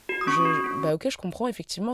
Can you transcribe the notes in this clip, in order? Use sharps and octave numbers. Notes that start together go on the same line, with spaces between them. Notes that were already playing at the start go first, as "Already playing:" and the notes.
F#4
D#6
C#4 C#6
F#4
C#4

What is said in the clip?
Je, bah ok, je comprends, effectivement.